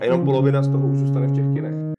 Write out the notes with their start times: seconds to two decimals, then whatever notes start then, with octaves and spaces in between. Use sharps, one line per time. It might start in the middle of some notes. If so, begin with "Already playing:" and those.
0.08 F3
0.22 C#3
0.37 C#3
1.56 D#3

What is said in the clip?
A jenom polovina z toho už zůstane v těch kinech.